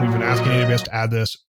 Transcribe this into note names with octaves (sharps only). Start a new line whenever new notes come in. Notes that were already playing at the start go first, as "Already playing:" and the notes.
Already playing: A#2 F#3
D#5